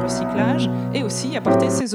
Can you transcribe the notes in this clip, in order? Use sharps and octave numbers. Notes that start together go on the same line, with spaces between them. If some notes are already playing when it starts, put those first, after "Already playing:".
Already playing: C2 B2 F#3 B3
B2 F#3 B3
A2 F#3 C4 G4